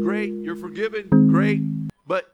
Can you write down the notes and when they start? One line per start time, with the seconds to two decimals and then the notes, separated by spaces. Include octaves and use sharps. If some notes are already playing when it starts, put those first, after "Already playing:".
Already playing: G#3 F4 A#4
1.12 D#3 G#3 C4